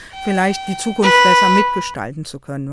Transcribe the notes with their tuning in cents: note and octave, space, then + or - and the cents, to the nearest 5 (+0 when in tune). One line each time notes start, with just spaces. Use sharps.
G5 -25
B4 -5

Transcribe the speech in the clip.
vielleicht die Zukunft besser mitgestalten zu können.